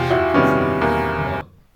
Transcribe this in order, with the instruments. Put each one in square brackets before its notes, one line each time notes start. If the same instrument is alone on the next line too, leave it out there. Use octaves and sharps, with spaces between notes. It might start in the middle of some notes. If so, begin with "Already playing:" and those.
Already playing: [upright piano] E2 [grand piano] F4 G4
[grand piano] E4 F#4
[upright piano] C3 D#3 G3 [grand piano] B3 C#4
[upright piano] E2 [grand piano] A#3